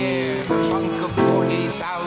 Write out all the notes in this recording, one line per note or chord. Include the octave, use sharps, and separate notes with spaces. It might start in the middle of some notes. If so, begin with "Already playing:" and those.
Already playing: C3 G3 C4 G4
E3 A3 E4 B4
C3 F3 A3 E4 G4